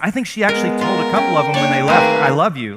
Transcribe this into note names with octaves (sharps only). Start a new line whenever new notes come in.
G#3 B3 A#4
F4 A#4
C#4 G5
A#3 D4 C#5 D5
D#3 A3 A#3 C4 G#4 B4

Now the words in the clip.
I think she actually told a couple of them when they left, I love you.